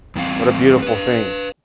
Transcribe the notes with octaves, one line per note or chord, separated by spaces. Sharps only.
E2 G3 C4 F5
B4 F5